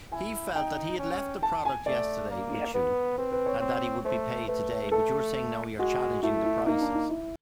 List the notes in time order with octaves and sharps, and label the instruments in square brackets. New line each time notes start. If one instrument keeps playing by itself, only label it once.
[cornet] E4 [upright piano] G#5
[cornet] D#4 [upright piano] G5
[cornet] C#4
[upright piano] A5
G#5
[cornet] A3 [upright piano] D5
[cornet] A#3
[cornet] B3 [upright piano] B4
[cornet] C4 [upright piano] B4
[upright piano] B4
C#5
[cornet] C4
[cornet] A3 [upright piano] C5
[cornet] A3 [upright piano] B4
[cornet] A3 [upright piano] A4
[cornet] G#3 [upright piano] F#4
[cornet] A3 [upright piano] E4
[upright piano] E4
[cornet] A#3 [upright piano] D#4
[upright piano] D4
D#4
E4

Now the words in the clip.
he felt that he had left the product yesterday with Yeah. you, and that he would be paid today. But you were saying no, you're challenging the prices.